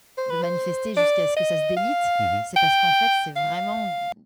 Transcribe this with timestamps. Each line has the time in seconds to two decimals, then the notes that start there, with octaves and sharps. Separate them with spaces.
0.18 C5
0.30 B4
0.42 C5
0.97 D5
1.36 D#5
1.77 F5
2.56 G5
3.36 F5